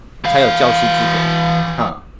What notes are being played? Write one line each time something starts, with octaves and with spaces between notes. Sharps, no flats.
E3 F5